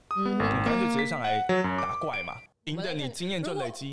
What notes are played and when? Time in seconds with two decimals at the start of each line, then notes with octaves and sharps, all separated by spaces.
0.11 D#6
0.26 B3
0.40 G#1
0.66 A#3
0.99 B6
1.24 F#5
1.49 F#3
1.64 F#2
1.78 D6
2.14 D7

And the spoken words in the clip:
嗯哼，你干脆直接上来打怪嘛，赢的你经验就累积。